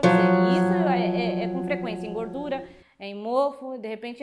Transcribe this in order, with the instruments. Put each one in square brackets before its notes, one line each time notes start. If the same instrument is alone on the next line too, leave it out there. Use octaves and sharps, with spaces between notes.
[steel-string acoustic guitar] F3 F#3